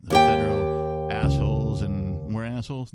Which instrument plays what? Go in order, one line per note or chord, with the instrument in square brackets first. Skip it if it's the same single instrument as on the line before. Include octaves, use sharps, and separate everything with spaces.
[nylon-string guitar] D#2 G4 G5
[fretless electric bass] C#2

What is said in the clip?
The federal assholes and more assholes.